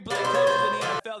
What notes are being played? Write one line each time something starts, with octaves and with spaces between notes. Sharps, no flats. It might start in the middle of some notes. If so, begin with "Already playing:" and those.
G3 D5
B2
C5
C#5
C5
D3 F3 A3 D5